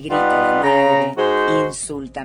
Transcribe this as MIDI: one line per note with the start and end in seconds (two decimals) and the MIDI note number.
0.11 0.63 55
0.11 0.63 63
0.11 0.63 65
0.11 0.63 71
0.11 0.63 75
0.11 0.63 78
0.63 1.08 49
0.63 1.08 82
1.18 1.67 56
1.18 1.67 63
1.18 1.67 66
1.18 1.67 72